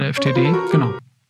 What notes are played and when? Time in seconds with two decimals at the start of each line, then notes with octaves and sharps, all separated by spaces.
0.17 C#4 C#5
0.26 C5
0.35 F4 B4
0.45 A4
0.53 F#4 A#4
0.71 G4